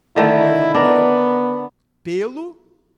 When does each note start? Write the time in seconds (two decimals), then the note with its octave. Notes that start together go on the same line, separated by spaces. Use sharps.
0.16 D3 D#3 A3 E4
0.74 B3 D4 A#4